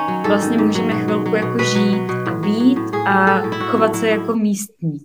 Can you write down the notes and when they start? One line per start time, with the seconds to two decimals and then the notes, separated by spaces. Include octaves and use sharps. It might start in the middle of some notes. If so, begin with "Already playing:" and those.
Already playing: D#3 C#4 D#4
0.08 F#3
0.24 G#2 A4
0.42 D#3
0.58 G#2
0.75 F#3
0.91 B2
1.08 F#3
1.26 F#3
1.42 B2
1.59 B2 B4
1.75 F#3
1.93 F#3
2.09 B2
2.26 A2
2.43 F#3
2.60 F#3
2.76 A2
2.93 A2 G#4
3.10 F#3
3.27 F#3 A4
3.44 A2
3.52 E4
3.60 A2 F#4
3.77 F#3
3.94 F#3 E4
4.11 A2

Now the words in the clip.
vlastně můžeme chvilku jako žít a být a chovat se jako místní.